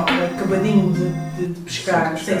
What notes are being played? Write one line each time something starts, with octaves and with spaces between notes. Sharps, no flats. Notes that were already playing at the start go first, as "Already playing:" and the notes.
Already playing: F3 F5
C4
D#3
C4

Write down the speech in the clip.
acabadinho de, de- de pescar, sem pescar.